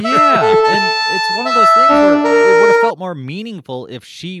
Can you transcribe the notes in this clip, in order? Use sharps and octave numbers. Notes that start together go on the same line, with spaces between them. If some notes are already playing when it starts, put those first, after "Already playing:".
E5
A4
A5
E5
D4
A#4